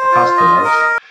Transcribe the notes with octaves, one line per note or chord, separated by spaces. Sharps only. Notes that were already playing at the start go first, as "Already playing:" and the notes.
Already playing: C5
F4
D#5
A#4